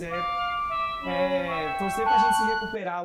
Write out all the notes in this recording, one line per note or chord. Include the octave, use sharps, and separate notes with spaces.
F5 D6
E5
C#4 B5
E5 G5 C#6
A5 F#6